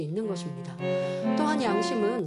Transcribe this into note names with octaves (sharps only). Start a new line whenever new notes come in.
F3
C#3 F#3 C#5
A3 C4
F#3 F4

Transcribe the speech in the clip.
있는 것입니다. 또한 양심은